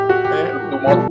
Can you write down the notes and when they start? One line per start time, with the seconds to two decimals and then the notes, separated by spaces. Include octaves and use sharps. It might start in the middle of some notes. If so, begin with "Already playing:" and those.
Already playing: A2 G4
0.09 F#4
0.25 G4
0.87 B2 G3 A4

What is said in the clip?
é, do modo.